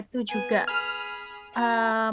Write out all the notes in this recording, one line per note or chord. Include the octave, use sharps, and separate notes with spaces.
B3 G#5
G#4 B5 F6
F#4 A#5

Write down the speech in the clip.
itu juga uh,